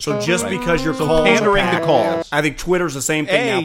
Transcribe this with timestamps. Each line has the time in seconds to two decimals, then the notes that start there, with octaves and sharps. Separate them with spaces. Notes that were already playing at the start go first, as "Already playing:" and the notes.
0.10 G#3
0.27 A#3
0.53 B3
0.78 C4
1.03 B3
1.28 A#3
1.41 G#3
1.46 G3
1.62 F3
1.79 E3